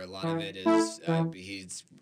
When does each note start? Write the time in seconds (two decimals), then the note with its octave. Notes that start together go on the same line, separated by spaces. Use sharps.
0.23 E3
0.65 A3 E4
1.07 E3